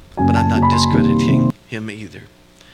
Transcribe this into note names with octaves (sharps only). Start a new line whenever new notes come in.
F#2 C#3 F#3 A#3 G#5
A5
F#2 C#3 F#3 A#3
B5
C6
C3 D#3 G3 A#3
C3 D#3 G3 A#3